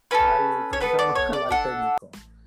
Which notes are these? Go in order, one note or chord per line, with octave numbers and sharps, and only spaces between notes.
C#4 E4 A4 B4
C#5
B3 F#4 A4 B4
D5
C#5
D5
D4 A4 F#5